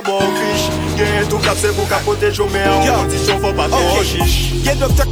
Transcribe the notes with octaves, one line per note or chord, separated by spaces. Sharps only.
D#2 G#3 D#4 F#4 B5
C3 D#4 G4 A#4